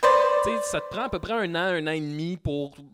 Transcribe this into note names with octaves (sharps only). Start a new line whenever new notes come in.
B4 C5 D5